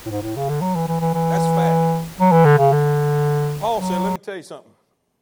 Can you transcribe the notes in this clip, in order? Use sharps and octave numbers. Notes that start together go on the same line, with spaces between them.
A2
G#2
A2
C#3
D3
F#3
E3
E3
E3
E3
F#3
E3
D3
C#3
D3
F#3